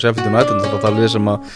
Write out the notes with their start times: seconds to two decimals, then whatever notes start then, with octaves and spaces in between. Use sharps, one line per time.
0.18 F#4
0.41 D4
0.64 C#4
0.86 C#4